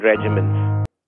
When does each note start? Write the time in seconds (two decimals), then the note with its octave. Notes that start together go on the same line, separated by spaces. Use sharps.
0.14 G#1 G#2 D#3 D#6 F6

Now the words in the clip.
regimens.